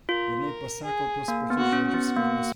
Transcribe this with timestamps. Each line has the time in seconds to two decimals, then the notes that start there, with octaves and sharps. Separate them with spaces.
0.09 F4 A#4
0.39 A#4
0.84 G#4
1.28 A#3
1.50 B3
1.57 F#4
1.73 C#4
1.88 F#4
1.94 B3
2.17 A#3